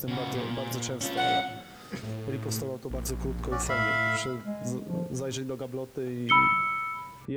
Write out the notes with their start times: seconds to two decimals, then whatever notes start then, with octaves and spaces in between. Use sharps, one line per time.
0.08 C#3 F#4
0.35 A#2
1.01 C#4 F4
1.17 F#5
2.03 A2
2.90 A#1
3.51 C#4 F#4 D5
3.69 A2 E5 F5 B5
4.45 G#3
4.85 F3
6.29 B5 E6 C#7 G7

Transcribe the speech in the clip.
tym bardzo, bardzo często, ale ripostował to bardzo krótko i celnie. Proszę zajrzeć do gabloty i, i